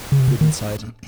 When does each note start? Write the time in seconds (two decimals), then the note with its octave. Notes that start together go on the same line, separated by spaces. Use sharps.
0.12 C#3
0.20 C3
0.28 C#3
0.41 D#3